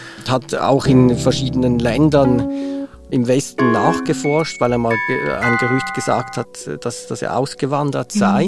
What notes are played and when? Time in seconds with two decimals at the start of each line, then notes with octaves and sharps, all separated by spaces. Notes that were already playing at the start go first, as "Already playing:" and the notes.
0.86 D2 C3 E3 G3
2.25 C#4
3.58 E4 G#4 E5 C6 C#6 G#6
3.85 C4
4.24 C#7
4.90 B5 G#6 A6 C#7
5.42 G5 C6 D#6 F#6 B6 C7